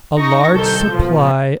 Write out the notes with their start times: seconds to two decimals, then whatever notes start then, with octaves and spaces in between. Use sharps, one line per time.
0.18 D#4 C#6 A#6
0.53 C2 D#3 A4 G6
0.90 B2 F3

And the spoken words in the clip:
a large supply